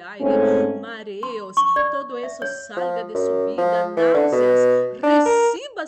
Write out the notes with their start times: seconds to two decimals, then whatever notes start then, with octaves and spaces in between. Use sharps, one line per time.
0.21 G#2 A3 C4 C#4
1.23 C6
1.57 C#6
1.76 D5
2.23 E5
2.42 C#5
2.77 F3
3.15 F#2
3.58 F3
3.97 E3
4.14 D3
4.32 B2
5.03 D4
5.26 A#4